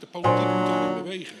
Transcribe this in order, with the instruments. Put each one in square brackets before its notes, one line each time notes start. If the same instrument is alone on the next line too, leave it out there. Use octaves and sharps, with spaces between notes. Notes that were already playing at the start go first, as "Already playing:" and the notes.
[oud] A#2 [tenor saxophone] F#3 [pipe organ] D4 [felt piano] C5 G#5 C6